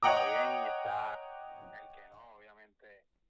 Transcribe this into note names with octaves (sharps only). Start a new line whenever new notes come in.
C#5 D#5 F#5 G5 A#5 D6